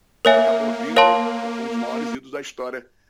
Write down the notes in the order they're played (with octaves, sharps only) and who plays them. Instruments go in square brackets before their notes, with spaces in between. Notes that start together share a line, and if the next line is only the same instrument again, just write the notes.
[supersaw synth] A#3 [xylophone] A#4 C#5 E5 G#5
[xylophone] A#4 C#5 F5 A5 C6